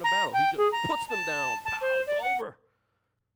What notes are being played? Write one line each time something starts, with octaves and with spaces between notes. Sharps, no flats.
A#5
G5
G#4
A#5
A5
A5
C5
D5
F#5